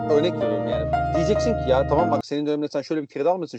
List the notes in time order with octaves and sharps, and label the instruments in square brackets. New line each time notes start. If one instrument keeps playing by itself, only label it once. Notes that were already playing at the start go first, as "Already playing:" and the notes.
Already playing: [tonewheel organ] A#2 A3 D#4 A#4 [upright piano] F5
[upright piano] D#5
D5
[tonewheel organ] D2 C3 D#3 [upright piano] D#5
[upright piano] F5
D#5
D#5
[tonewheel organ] A2 A3 C4 D#4 [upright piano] F5